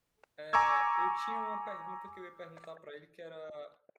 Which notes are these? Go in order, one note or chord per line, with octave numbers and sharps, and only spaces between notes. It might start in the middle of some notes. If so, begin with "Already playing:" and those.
G#5 A#5 C#6 D6 E6 G#6